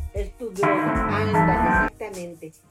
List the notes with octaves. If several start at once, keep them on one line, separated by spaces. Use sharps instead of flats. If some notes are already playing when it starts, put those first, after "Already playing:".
D3 D#3 E4
A3 C4 F#4
D2 G2
F#2 E3 D#4 A4 E5 A5
A#3 B3 E4 A4
F#3 G3 D4 F#4 C5 G5